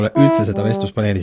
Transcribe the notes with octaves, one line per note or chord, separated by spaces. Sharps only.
E4
G3